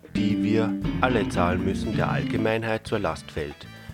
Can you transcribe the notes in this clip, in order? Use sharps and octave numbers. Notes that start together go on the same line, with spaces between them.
G3 D4
E1 F2 D#3 C#4
F1 B2 D#3 C4
C2 F2 A2 A#3
C#3 E3 A3
C4